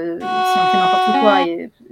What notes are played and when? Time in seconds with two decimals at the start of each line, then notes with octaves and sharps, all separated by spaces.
0.25 F#4
1.14 C#4